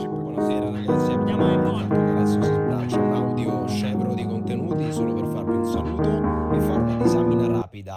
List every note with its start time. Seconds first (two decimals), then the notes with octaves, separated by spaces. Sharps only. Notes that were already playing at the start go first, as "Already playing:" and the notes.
Already playing: D#3 G#3 D#4 F#4
0.12 D#3
0.37 G#3 D#4 F#4
0.62 G#2
0.88 D#3 F#3 B3
1.14 G#2
1.39 D#3 F#3 B3
1.65 G#2
1.91 D#3 G#3
2.16 G#2
2.42 D#3 G#3
2.66 B2
2.92 G#3 D#4 F#4
3.18 B2
3.43 G#3 D#4 F#4
3.68 G#2
3.94 F#3 A#3
4.19 G#2
4.45 F#3 A#3
4.71 D#3
4.96 A#3 F4
5.22 D#3
5.47 A#3 F4
5.74 D#2
5.99 D#3 G#3
6.24 D#2
6.50 D#3 G#3
6.75 A#2
7.00 F3 B3
7.26 A#2